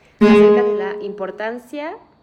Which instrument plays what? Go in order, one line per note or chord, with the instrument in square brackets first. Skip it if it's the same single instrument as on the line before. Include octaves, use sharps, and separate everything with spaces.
[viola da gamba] G#3